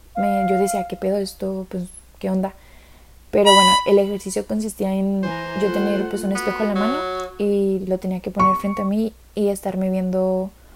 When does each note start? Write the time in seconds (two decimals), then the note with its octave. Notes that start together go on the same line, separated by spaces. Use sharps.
0.16 F5
3.47 B5
5.23 E3 C5 G#5 A#5
5.63 A3 F4 F#5
6.35 B3 F#4
6.75 F#3
8.39 C#6